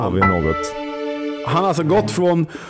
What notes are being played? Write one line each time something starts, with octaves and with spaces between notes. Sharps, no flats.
D4 A4 D5 E6 B6
A2 D3 G#3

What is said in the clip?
har vi något. Han har alltså gått från